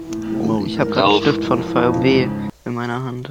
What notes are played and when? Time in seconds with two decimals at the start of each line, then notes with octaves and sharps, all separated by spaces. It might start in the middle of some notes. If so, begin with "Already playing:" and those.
Already playing: E3
0.10 A2
0.27 A2
0.44 E3
0.59 E3
0.76 G#2 A#4
0.93 G#2
1.10 E3
1.27 E3
1.43 F2
1.59 E3
1.76 F2
1.94 C#3
2.09 G#2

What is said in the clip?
Oh, ich habe gerade einen. Stift von VW in meiner Hand.